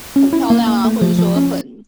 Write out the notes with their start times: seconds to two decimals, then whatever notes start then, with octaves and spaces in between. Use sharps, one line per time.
0.16 C#4
0.33 E4
0.50 A#3
0.67 A#3
0.85 A3
1.01 F3
1.19 F3
1.36 C#4